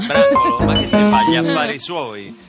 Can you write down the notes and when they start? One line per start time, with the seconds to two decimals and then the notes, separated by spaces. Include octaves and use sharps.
0.15 C#5
0.35 C6
0.59 G#1
0.75 F#7
0.93 G#3
1.13 A#5
1.27 E3